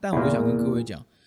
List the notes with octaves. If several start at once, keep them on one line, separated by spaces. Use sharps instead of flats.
E2 A#2